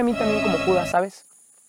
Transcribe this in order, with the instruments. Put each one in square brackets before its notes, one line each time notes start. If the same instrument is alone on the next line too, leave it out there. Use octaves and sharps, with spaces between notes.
[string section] G#1 C#4 D#5 E5 E6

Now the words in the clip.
a mí también como Judas, ¿sabes?